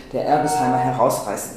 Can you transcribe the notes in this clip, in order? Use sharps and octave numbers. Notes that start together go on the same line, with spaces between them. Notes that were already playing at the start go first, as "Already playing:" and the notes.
A#4 F#5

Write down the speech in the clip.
der Erbesheimer herausreißen